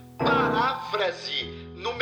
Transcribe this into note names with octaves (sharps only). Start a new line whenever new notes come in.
D2 C3 E3 A#3 D4 A5
A#5
C6